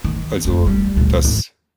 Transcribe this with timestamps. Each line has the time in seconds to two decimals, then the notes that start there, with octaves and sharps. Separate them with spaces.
0.04 D#3
0.45 F2 A3
0.66 G3
0.96 D2 A#2
1.25 G#1